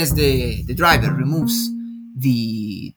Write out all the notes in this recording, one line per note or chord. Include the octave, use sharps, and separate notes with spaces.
A#1 E2 D#3
D1 A#1 B2
D3 F3 G3 C4
A#3